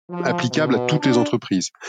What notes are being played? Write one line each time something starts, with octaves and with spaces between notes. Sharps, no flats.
F3
B2
D4